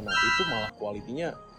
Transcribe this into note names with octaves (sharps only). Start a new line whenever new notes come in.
B5 E6 F6 G6